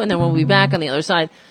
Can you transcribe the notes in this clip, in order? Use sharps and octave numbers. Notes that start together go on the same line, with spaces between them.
C#4
C#3 B3
C#4
B3